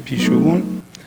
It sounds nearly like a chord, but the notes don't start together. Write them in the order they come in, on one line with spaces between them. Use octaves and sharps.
F#3 B3 D#4 A3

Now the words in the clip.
پیش اون